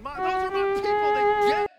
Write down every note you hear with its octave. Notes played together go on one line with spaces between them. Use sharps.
F#4
G4
G#4